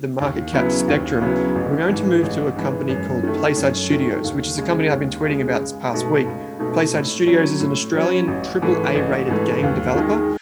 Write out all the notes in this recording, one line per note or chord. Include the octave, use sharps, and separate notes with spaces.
D#2
C#3 F#3 B3 E4
D#2
C#3 F#3 B3 E4
A1
G#2 E3
A1
G#2 E3
F#2
D#3 A3
F#2
D#3 A3
D#2
C#3 G#3
D#2
C#3 G#3
C#2
B2 A3 D#4
C#2
B2 A3 D#4
A2
F#3 C#4
A2
F#3 C#4
A1
G#2 E3 A3
A1
G#2 E3 A3
D#2
D#3 G#3 D#4 G#4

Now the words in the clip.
the market cap spectrum. And we're going to move to a company called Playside Studios, which is a company I've been tweeting about this past week. Playside Studios is an Australian AAA rated game developer.